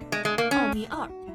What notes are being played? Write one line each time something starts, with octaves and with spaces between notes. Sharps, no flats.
G#3
G#3
A#3
C#4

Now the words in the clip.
奥秘二。